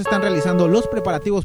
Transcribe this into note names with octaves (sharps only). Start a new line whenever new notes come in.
A4 C#5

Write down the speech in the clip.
están realizando los preparativos